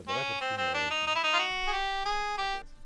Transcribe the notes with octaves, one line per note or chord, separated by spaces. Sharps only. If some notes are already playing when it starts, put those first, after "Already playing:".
C#4
C4
C4
D4
D#4
D#4
E4
D#4
F4
F#4
G#4
G4
G#4
G4